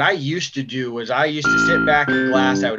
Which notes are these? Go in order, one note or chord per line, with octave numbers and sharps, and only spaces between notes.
A1 F6
C3 G6 A6
G2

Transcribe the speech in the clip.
i used to do was i used to sit back in glass i would